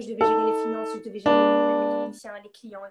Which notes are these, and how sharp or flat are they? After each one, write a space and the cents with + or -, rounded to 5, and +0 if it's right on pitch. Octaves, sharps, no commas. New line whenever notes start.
D#4 +30 A4 +10
G#3 +0 B3 -40 D4 -5